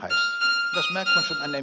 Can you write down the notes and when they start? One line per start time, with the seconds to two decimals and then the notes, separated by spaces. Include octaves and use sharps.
0.10 F6
0.41 F6
0.74 D#6
1.06 F6